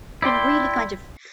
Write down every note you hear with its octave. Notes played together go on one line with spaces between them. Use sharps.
E4 D5 G5 C6